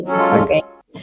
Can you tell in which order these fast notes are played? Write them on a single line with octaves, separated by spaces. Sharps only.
F#3 C#4 A4 G#3 F4